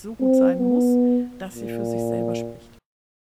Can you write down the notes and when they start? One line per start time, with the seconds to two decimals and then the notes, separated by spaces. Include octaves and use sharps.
0.20 C4
0.58 B3
1.54 A#2